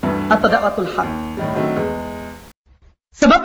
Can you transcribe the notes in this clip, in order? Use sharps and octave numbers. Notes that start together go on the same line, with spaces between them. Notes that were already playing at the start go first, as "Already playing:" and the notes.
D2 G2 E3 A3
C5 D5 F5 D6
D#2
A2 D#3 G3
D3 D#3 F#3 A3 C4
E2 G#3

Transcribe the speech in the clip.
atau dakwatul haq? Sebab